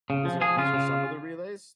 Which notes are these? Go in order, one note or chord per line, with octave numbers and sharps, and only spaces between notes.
C#3
F3
F3 G#4
C#3 F4
C#3